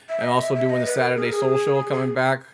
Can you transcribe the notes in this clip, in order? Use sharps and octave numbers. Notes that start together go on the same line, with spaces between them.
E5
D#5
E5
E5
D#5
B4
A#4
G#4
A#4
G#4
G#4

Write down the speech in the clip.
and also doing the Saturday social coming back.